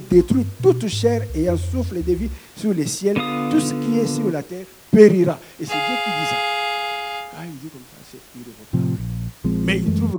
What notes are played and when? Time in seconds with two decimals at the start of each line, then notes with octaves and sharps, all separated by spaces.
0.12 A#1
0.30 G2
0.60 B2
0.92 G#2
1.29 C2
1.48 F2
2.01 D2
2.17 C2
3.16 D3 B3 F4 F5 D#6
5.68 G#4 F5
8.73 A2 C3 F3
8.98 A#1
9.44 A#1 F3 G#3 C4
9.85 F#2 E3 G#3 A3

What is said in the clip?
détruire toute chair un souffle de vie sur les ciels. Tout ce qui est sur la terre périra. Et c'est Dieu qui dit ça. Quand il dit comme ça, c'est irrévocable. Mais il trouve